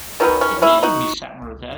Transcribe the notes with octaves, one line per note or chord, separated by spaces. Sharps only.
D#3 F#3 B3 C#4
C#4
C#4 E4
D#4 F#4